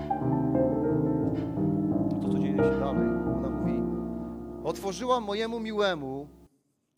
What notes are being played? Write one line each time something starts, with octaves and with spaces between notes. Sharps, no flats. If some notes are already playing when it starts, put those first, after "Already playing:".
Already playing: D2
G5
C3 D#3
A5
D2 C5
A4
A#4
C3 D#3 A4
A4
A1
G2 D#3
A1
G2 D#3
C2 A#4
A#2 F3
C2
A#2 F3